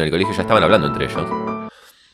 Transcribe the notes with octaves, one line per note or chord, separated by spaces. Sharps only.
A3 B5
A2
F#3 E6
A2 E6
A3 E6
A2
F#3 D6
A2 B5
A3 D6